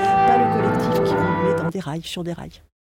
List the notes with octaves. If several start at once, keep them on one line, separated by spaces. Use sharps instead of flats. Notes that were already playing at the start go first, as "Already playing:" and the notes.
Already playing: A2 G3 G4
E3
A2
E3 A4
B1
E3
G3
G2 B4
E3